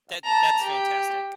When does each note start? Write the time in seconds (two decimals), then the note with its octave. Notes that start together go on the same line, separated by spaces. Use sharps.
0.24 A5 A#5
0.61 G4